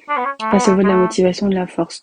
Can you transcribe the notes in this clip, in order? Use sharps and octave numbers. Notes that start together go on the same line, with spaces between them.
D4
B3
C#4
A3
B3
A3
G#3
A3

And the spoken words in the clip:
pas ça vaut de la motivation, de la force.